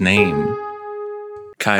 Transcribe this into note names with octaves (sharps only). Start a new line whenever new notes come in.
G#4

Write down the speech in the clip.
name. Kylo.